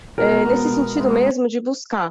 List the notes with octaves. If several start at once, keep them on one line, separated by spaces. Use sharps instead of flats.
B2 A#4
G#3 B3
B2
G#3 B3